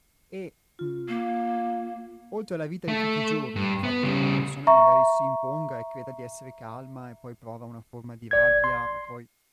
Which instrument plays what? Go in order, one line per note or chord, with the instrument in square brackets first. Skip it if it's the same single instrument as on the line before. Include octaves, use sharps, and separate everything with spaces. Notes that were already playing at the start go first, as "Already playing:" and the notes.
[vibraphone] F4
[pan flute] A#3
[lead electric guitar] A3
G2
B3
C#3 G3
[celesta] E5 A#5 C#6
[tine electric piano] G1 D5 G#6
C6